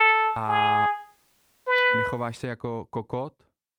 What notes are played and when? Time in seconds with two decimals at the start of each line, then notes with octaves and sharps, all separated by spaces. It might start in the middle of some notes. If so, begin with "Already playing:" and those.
Already playing: A4
0.48 G#4
1.67 B4